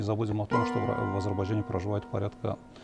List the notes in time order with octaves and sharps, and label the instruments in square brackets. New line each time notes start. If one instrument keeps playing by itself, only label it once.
[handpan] B3 D5 [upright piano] A#4 B5 C6